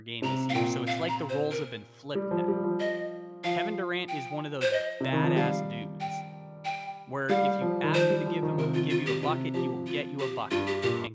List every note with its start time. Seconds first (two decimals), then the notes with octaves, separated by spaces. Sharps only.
0.22 C3 A#5
0.50 F5
0.54 A#2 G5
0.87 F5
1.09 A#5
1.29 C5
1.51 A#4
2.15 G3
2.31 F3
2.48 G3
2.64 F3
2.80 D#5
3.44 F3 F5
4.08 G5
4.62 C5
4.73 D#5
5.00 C3
5.13 D#3
5.24 F3
5.36 G3 F5
6.00 G5
6.65 G5
7.29 G3 F5
7.61 F3
7.84 D#3
7.94 F3 C5
8.10 G3
8.26 F3
8.42 D#3
8.58 C3 A#4
8.74 F4
8.90 F4
9.06 G4
9.23 C3 F4
9.54 F3 G4
9.87 F4
10.19 G4
10.51 G2 F4
10.67 G4
10.83 A#2 G4